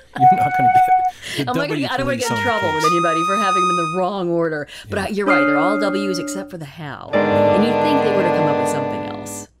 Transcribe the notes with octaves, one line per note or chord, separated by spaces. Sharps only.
F#5
A#4
D#6
D4 C#5 D#6 F6 C7
G#2 D3 D#3 B3 D4 D5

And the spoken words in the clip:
you're not going to get. I'm not gonna, W I don't want to get in trouble with anybody for having them in the wrong order. But Yeah. I, you're right. They're all W's except for the how. Yeah. And you'd think they would have come up with something else.